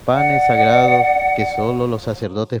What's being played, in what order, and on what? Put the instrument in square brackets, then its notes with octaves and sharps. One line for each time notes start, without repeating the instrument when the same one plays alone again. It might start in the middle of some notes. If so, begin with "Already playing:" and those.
[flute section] D5 F#5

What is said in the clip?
panes sagrados que solo los sacerdotes